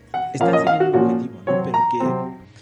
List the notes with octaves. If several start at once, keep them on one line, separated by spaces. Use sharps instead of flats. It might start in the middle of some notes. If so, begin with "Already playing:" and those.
F#5
A#2 F3 A#3 C#4 F5
D#5
F5
F#4
A#2 F3 A#3 C#4 F#4
C3 F#3 C4 C#5
A#5
C3 F#3 C4